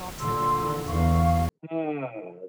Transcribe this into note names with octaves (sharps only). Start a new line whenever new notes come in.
A#2 D3 C6 E6
E2 F5 C#6